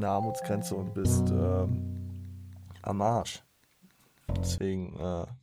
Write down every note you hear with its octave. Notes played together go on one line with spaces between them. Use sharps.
G5
C5
F3
G#2
F#2 B2
F1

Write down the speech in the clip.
der Armutsgrenze und bist äh, am Arsch. Deswegen äh,